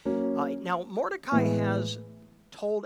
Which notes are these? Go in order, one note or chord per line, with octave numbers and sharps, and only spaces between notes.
F#3 A#3 C#4
A2 E3 G#3 B3